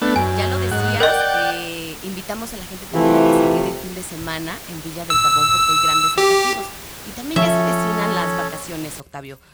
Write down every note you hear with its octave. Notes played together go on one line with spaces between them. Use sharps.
A3 B3 D4
F#2 G#5
G#2 F#5
A#4 D5 D#5 F#5 G5
C3 E3 A3 F4
E6
G4
F3 C#4 A4 C#5 E5